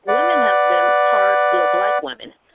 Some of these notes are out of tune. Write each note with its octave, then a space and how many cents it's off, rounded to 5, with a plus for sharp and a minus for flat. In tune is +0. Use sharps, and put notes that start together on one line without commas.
B4 +0 D5 +0 F#5 +0